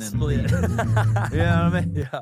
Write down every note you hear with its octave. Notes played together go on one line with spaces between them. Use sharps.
D1 C2 A#2
D#1 E2 A2
F2 A#2
G1 A2
A1 F#2 A2
G#1 F#2 E3 F3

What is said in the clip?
then split. leave. it. You know what I mean? yeah.